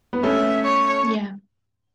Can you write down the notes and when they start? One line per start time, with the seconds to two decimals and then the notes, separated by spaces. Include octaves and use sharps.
0.13 B3
0.23 A3 C#4 E5
0.64 C#5